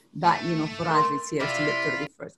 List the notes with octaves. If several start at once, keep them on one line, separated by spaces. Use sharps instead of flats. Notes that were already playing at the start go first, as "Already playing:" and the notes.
A3
A#4 C6
C3 E4 F4 D5 B5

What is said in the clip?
But, you know, for us, it's here still the 31st.